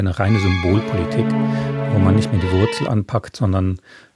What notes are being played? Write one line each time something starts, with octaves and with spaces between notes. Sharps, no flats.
G#5 C#6 D6 C7 C#7
C#3 A3
A#4 A5 B5